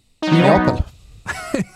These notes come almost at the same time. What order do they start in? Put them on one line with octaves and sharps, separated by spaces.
D#4 F#3 B3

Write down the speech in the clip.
Neapel. Neapel.